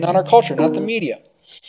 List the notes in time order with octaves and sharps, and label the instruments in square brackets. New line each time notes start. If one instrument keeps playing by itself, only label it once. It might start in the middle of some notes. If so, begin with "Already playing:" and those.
Already playing: [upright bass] D3
[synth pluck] F3
B3 D#4 A#4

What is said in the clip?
Not our culture, not the media.